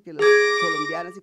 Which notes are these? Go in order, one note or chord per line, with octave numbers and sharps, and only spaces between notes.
G#4 D6 G#6 A#6